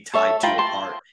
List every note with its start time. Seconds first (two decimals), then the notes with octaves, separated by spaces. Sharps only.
0.14 A4 C#5 E5
0.43 F4 A#4 G5 B5
0.58 A5 C6